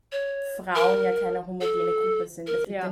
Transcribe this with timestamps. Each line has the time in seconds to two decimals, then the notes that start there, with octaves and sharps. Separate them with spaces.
0.12 C#5
0.76 A#4
1.61 A4
2.47 A#4